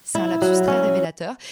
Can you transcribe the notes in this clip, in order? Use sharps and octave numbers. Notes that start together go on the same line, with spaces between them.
E4
F#3
C#4